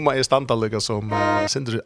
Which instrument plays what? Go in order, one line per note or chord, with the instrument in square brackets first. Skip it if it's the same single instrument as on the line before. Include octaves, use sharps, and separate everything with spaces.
[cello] D#4 [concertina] F4 A#4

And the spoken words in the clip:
man är lika som synter